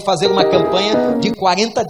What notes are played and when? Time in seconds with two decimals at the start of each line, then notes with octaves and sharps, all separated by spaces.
0.25 G4 A#4
0.39 D#4 G4
0.52 E4 G#4
0.66 E4 G#4
0.93 B3 D#4
1.07 A#3 C#4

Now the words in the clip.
fazer uma campanha de 40